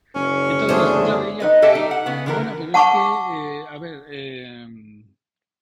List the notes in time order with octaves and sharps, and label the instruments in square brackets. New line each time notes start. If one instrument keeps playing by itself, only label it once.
[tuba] F#1 [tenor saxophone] C#4
[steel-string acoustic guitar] E2 A3 C5 [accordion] D3 D4 G#4
[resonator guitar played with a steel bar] D#4 B4 D#5
G4 A4 D#5 E5 G5 A5
G3 D#4
F#5
C#3 B3
D3 E3 B3 G#4 A#4
[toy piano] F#5 A5 C#6 D6